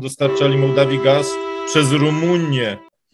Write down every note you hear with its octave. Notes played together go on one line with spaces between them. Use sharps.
E4 G4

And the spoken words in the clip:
dostarczali Mołdawii gaz przez Rumunię